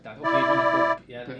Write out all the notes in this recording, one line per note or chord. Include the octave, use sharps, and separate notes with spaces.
E4 D5